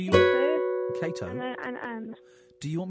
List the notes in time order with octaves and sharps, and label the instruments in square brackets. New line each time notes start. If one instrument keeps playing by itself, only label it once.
[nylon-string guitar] F#4 B4 C#5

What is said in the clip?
you, Cato? and, uh, and. Do you want